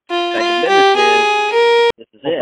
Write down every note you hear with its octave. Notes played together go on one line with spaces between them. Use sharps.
F4
F4
G4
G#4
A#4